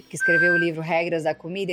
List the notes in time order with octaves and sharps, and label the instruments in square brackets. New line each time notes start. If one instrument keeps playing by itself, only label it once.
[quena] G6